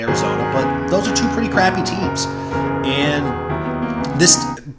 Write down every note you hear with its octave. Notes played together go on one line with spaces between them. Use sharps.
G#1 G#2 D#3 F#3 G#4
A#4
G#4
E2 C#3 E3
E2 C#3 E3
A#1 A#2 F#3 F#4
F#1 F#2 C#3 A#4
F#1 E2 C#3 E3 A#4
G#4
A#4
G#4
E1 E2 D#3 F#4
G#4
D#2 D#3 F#3 E4
B3
A#3
C#2 C#3 E3 B3
B3
D#4
D#4